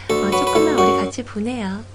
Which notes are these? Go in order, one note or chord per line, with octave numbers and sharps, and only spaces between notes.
D2 A4
F#3 B4
B4
D2 A4
F#2 F#4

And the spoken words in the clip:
어, 조금만 우리 같이 보내요.